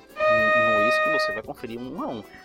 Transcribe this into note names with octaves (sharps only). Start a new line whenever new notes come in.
D#5